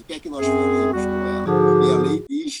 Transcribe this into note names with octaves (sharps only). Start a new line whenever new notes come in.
F#2 C4 G#4
E2 G3 F#4
G#2 D3 F3 F#4 G#4 D6